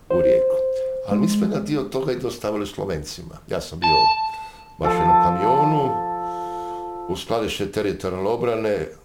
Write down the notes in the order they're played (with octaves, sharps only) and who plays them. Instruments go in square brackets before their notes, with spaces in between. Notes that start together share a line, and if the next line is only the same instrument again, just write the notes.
[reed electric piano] C5
G#3
[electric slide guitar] A5
[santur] F3 A4 A5